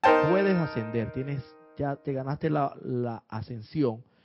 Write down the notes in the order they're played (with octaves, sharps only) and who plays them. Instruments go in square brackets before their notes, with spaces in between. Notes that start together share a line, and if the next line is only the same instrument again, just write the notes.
[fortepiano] D#4 A#4 C5 G5 A5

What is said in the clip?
puedes ascender, tienes, ya te ganaste la, la ascensión,